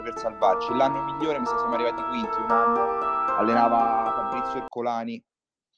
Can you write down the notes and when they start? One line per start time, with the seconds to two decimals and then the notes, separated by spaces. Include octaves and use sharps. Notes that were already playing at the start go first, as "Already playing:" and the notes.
Already playing: E4 E5
0.16 A4
0.42 A#3
0.68 E4
0.94 E5
1.20 A4
1.46 A#3
1.72 E4
1.98 E5
2.23 A4
2.50 A#3
2.75 G4
3.01 E5
3.28 C5
3.53 C4
3.80 G4
4.06 E5
4.32 C5